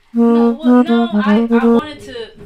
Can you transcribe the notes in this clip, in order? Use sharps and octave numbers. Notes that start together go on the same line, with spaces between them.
A#3
B3
A#3
G#3
G#3
A#3
A#3
A#3